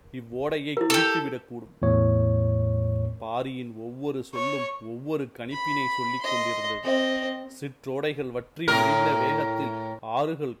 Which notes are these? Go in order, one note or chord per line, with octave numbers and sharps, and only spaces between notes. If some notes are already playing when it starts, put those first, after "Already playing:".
E4 A#4
G4 A4
E2 A2 C#5
C#5
B5
D#5 C6
C4 D#5
A2 A#4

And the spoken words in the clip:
இவ்வோடையை குடித்துவிடக்கூடும். பாரியின் ஒவ்வொரு சொல்லும் ஒவ்வொரு கணிப்பினை சொல்லிக் கொண்டிருந்தது. சிற்றோடைகள் வற்றி முடிந்த வேகத்தில் ஆறுகள்